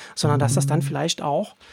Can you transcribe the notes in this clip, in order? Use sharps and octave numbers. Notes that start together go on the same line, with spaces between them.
A#2
C3
A#2
C#3